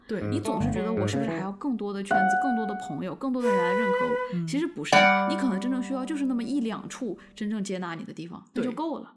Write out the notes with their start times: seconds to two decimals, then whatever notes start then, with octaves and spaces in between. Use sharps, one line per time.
0.21 G#2
0.45 A3
0.60 G1
0.76 F#3
0.97 G#2
1.13 C#3
1.28 E3
2.11 F#5
3.41 B4
4.92 G3 D5 F#5